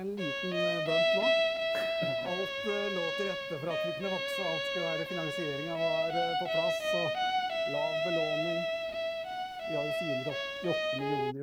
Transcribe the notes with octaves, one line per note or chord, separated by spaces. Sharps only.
C#5
D#5
E5
E5
E5
C#5
D#5
C#5
C#5
E5
F#5
E5
D#5
F#5
E5
E5
F#5
E5
C#5
D#5
G#4